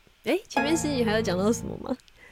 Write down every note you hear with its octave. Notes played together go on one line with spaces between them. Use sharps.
A1 E2 A#3 A4 C5 F5 G#5